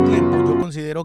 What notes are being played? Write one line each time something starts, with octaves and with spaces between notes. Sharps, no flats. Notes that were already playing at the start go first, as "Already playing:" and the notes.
Already playing: F#2 C#3 F#3 B3 F#4
F4
F4